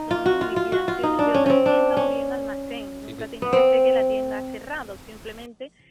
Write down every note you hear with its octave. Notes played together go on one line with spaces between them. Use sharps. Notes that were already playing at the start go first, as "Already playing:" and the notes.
Already playing: D#4
F4
F#4
F4
F4
F#4
F4
D#4
D4
C#4
C4 C#4
D4
C#4
B3
C4